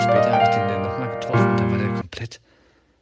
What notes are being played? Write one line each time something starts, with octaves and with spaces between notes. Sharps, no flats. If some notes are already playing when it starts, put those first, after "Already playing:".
Already playing: A#2 G3 F5
D5
D#5
G5
F5
A#2 G3